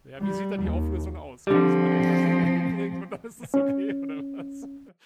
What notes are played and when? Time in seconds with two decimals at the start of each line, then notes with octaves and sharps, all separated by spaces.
0.19 G3
0.60 D#2
1.47 D3 F3 G3 C4
3.54 C#4